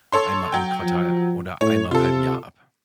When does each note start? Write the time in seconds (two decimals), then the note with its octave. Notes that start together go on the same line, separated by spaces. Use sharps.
0.12 A4 C#5 C6
0.52 F#3 G5
0.81 F3
1.61 A2 C#5
1.91 C3 F4 A4